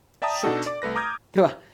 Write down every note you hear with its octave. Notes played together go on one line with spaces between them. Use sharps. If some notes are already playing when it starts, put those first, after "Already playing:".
D5 E5 G5 A5 A#5 D#6
B2 D4 D#4 F#4 A4
D5 D6
C2 A3 B4 A#6
A#5 D6 D#6 F6 G6 G#6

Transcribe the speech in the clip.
，shoot，对吧？